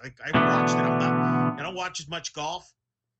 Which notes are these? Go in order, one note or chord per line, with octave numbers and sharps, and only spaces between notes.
B2 D3 E3 A3 B3 D4